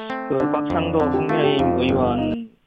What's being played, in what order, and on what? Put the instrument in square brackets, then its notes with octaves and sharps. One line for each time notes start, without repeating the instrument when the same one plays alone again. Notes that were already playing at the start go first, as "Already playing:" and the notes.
Already playing: [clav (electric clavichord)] A3
C4
[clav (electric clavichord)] D3 [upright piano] D4
[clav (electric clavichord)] F2
[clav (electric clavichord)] D3 [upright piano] C4
[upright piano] G4
[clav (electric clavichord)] A3 [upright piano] F4
[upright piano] G4
[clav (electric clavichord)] F2 [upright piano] F4
[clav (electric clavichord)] G1
[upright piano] D#4